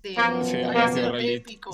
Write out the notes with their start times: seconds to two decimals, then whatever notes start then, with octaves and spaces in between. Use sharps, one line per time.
0.16 F#2 F3 A#3 B3 F4
0.75 A#3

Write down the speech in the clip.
de Sí, había sido re épico.